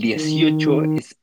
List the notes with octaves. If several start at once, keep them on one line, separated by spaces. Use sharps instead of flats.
D#3